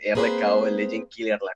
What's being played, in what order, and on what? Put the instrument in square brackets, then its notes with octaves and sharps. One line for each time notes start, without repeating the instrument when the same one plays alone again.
[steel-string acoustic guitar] A#3 C4 G#4 B4 C5